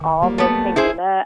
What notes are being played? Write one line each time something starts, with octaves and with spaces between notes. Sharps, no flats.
D#3
F#3 G3 A#3
A3 B3
E4 G#4 C5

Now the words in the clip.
av eh, pengene